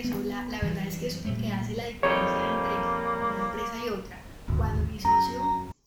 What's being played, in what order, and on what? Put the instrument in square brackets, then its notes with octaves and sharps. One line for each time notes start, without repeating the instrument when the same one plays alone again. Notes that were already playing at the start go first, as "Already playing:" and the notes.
[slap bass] B3
F#2 E3 G3
A#2 G3 A3
[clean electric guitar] F2 G3 D#4 [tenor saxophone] A#3 [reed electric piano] C#5
[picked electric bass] D#1 G#1 D2
[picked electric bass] F#2 [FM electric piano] A#5